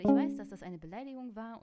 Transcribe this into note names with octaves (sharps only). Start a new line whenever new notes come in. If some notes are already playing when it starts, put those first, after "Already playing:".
G#3 C#4